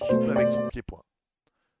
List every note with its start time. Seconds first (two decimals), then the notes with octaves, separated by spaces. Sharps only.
0.01 D5
0.09 B2 A3 C5
0.36 D5